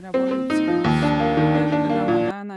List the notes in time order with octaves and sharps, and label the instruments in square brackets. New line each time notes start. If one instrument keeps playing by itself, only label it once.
[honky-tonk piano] C4
C4
D#4
F3
D#2
D4
A#3
D#3
D4
D4
A#3
A#2